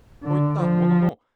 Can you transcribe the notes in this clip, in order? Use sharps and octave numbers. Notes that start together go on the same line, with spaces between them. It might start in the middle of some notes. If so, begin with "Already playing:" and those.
D3
F3